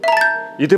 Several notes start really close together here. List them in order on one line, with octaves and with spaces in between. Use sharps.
E5 A#5 A5 A6 G6